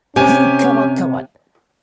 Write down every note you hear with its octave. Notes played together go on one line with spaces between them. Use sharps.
C3 C#4 G4 G#5